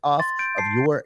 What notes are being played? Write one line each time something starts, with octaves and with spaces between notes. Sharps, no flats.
C6 A6
G6 D7
A5 C7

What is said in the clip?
off of your